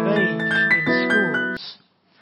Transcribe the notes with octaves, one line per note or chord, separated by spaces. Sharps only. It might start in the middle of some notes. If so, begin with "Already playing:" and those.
Already playing: E3 A3 E4
A6
A6
G6
A6
B6
F#3 B3 E4 A6
G6
F#6